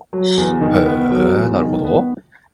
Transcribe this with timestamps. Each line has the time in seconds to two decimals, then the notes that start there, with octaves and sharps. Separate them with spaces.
0.13 F#3
0.37 E2
0.61 D#3
0.86 B3
1.10 F#3
1.35 E2
1.60 D#3
1.84 B3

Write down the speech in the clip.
うへえなるほど。